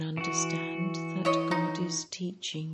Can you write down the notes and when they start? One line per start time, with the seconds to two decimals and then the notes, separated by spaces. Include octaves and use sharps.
0.17 E3 F#4
1.25 E4 C#5 D#5
1.51 D#4